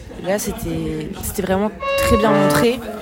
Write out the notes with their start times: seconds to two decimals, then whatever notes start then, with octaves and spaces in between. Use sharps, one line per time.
1.83 C#5
2.24 D3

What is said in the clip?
là c'était vraiment très bien montré